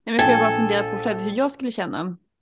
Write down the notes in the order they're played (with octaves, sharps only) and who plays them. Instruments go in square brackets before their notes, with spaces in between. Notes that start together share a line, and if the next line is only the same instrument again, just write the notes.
[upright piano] A#1 G5 [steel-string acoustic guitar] A4 [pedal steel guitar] G#5